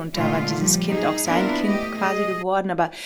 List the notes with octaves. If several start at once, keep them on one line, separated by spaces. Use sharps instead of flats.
A#2 D3 G#3 A3 F4
F3 G3
D#4 G#4
A#3 B3 D4 E4 F4 A#4
A3 G4 D#5
G#4 D#5